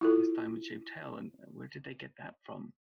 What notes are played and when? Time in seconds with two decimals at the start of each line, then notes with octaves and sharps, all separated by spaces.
0.01 E4 F4 A4